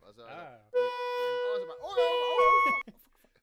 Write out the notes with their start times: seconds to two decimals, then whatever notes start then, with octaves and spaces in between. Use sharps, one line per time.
0.75 B4
1.97 B4
2.38 C#6